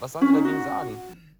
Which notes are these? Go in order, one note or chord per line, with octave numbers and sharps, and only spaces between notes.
C#4
D#4
F#4